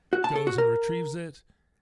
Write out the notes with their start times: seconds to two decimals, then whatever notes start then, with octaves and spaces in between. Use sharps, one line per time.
0.13 F#4
0.24 A5
0.35 A4
0.47 F#4
0.58 A#4